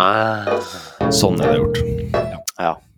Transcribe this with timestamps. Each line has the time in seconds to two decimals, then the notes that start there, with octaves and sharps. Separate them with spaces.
0.47 B4 D#5
1.01 E1 A2 C#3
1.41 A#3 D4 A#4
2.14 E5